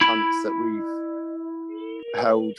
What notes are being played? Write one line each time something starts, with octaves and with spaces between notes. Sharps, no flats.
E4 B5